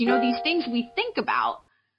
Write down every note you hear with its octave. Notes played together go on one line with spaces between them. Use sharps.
G4 A#4 F5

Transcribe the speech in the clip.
You know, these things we think about.